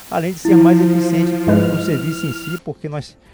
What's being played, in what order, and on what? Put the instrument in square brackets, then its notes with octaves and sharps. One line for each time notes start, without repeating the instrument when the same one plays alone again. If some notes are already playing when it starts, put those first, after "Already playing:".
[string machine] F3 [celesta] E4
[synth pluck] G#2 G#3 B4 [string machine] F6